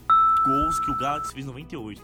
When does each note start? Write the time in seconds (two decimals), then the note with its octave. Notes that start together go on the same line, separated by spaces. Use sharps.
0.10 E6